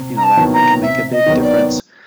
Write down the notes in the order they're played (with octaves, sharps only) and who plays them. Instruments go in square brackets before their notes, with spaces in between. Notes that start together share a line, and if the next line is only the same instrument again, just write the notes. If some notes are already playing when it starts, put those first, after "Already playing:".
Already playing: [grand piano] C3
[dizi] A#5
A5
[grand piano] D#3 F#3 B3 E4
[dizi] A#5
[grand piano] C3 [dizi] E5
[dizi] D#5
[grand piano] D#3 F#3 B3
[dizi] D5